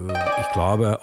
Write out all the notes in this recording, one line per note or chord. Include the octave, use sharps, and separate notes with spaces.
D#5
G5
D#5
D5
G#5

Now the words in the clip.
ich glaube